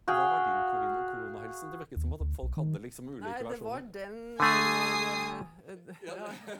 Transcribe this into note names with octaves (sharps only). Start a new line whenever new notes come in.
F#4 G#4 F5 G5
D#2
D2
B1
D#3
D3 A3 G#5 D#6 C7